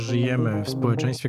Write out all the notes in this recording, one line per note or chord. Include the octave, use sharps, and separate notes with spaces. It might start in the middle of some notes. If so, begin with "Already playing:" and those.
Already playing: C4 C5
C3
C3
D#3
D#3
C3
C3
D#3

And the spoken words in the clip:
żyjemy w społeczeństwie